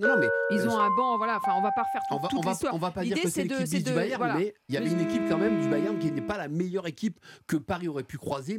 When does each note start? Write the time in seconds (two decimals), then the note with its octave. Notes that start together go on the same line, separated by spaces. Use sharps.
0.03 A#4 C#5 F#6
0.80 C6
1.44 G5
4.74 G#3 E4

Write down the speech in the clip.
Non, non, mais ils ont un banc. Voilà. Enfin, on va pas refaire tout, on va, toute on va, pas dire que c'est l'équipe du Bayern, mais il y avait une équipe quand même du Bayern qui n'est pas la meilleure équipe que Paris aurait pu croiser.